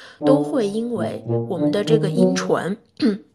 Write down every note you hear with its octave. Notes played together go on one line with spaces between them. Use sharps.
D3
A2
A#2
D3
D#3
F#3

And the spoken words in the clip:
都会因为我们的这个阴唇，